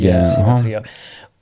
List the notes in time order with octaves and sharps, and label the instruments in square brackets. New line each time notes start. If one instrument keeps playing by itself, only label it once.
[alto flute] E5